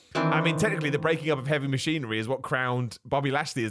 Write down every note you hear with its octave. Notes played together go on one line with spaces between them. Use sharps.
D#3 E3 C4 D4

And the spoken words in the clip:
I mean, technically, the breaking up of heavy machinery is what crowned Bobby Lashley as